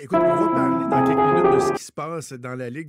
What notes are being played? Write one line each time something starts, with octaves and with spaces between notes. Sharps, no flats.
F3 E4
C3
C3 G#4
G#4
F3
G4